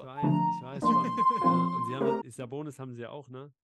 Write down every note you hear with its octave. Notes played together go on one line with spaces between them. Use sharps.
A5
D3 F3 A3 D4 A#5
F3 A#3 D4 C6
F3 C4 F4
A3 C4 G4 A#4 A#5